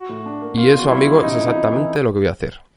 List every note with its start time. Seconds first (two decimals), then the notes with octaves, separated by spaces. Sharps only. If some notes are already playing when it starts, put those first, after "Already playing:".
Already playing: F#4
0.09 A2
0.26 D4
0.42 A#3
0.57 C#3 F4
0.68 F4
0.74 E2 F#4
0.90 G3 E4
1.06 E3
1.22 C#3 D#4
1.35 F2 E4
1.47 D#4
1.55 F2
1.72 E3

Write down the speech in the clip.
Y eso, amigo, es exactamente lo que voy a hacer.